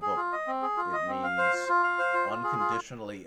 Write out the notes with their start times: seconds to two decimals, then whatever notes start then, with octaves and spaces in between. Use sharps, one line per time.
0.02 G#4
0.17 F4
0.33 D#5
0.47 C4
0.62 G#4
0.77 F4
0.93 D#5
1.08 C4
1.23 F5
1.38 C5
1.53 F4
1.69 F4
1.84 F5
1.99 C5
2.14 F4
2.29 F4
2.44 G#4
2.59 F4